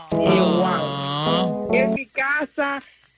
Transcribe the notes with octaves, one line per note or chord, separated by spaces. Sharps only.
E3 G#3
F#3 A3
G#3 B3
F#3 A3